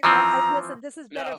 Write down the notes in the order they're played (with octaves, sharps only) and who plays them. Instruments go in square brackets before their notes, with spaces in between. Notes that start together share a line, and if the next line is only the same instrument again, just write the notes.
[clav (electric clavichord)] E3 F3 C4 [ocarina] A#5